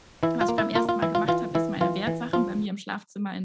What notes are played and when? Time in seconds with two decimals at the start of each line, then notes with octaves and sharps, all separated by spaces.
0.23 E3 E4
0.41 F4
0.49 A#3
0.58 E4
0.75 A#3 F4
0.89 F4
1.02 E3 E4
1.15 F4
1.28 E3 F4
1.55 E3 E4
1.81 E3 F4
2.07 E3
2.33 F3 F4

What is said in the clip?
Was ich beim ersten Mal gemacht habe, ist meine Wertsachen bei mir im Schlafzimmer in